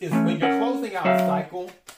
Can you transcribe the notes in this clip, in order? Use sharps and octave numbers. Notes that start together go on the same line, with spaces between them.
E3 A3 C#4
C#4 A#4 F#5
F#3 C#5 E5 F5